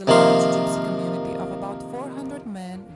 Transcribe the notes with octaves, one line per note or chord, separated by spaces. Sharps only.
C3 D#3 F3 A#3 C6